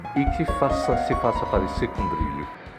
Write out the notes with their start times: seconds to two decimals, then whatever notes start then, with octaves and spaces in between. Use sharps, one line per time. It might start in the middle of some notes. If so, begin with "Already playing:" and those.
0.05 G#5
0.16 F#5
0.27 C#4 F5
0.48 D#4 C#5
0.63 F5
0.70 C#4 D#5
0.83 F#5
0.92 B3 F5
1.12 B3 C#6
1.24 B5
1.34 A#3 A#5
1.45 B5
1.55 G#3
1.77 F#3
1.98 G#3 B5
2.20 G#3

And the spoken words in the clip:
e que faça, se faça aparecer com brilho.